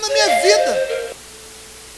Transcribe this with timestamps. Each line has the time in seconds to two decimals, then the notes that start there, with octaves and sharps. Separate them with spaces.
0.09 C#5
0.18 D#5
0.27 F5
0.43 D#5
0.58 C5
0.73 C5
0.89 A#4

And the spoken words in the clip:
na minha vida?